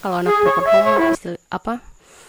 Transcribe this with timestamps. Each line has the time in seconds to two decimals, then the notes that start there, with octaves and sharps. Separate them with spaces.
0.26 G#4
0.45 C#5
0.65 E5
0.85 C#5
0.97 E4